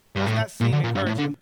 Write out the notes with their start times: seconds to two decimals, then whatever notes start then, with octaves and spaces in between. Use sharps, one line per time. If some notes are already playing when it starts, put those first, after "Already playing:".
0.16 G2
0.26 A2
0.61 A#2
0.73 D3
0.84 A#2
0.95 G2
1.07 A2
1.18 D3